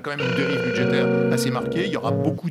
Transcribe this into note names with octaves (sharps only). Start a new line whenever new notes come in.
B1 F3 A#4 B4
C3 F#3 A#3
C#2
A2 C#3 F3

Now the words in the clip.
quand même une dérive budgétaire assez marquée. Il y aura beaucoup